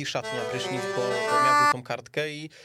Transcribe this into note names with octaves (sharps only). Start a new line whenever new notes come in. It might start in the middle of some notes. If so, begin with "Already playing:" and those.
A3
B3
G3
F#3
G3
G3
A3
D4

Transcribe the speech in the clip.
i, szatnia, prysznic, bo, bo miał żółtą kartkę i,